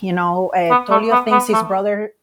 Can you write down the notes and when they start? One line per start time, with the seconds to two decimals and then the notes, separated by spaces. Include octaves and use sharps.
0.70 B3
0.91 A3
1.12 B3
1.31 B3
1.53 A3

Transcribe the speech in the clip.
You know, uh, Tolio thinks his brother.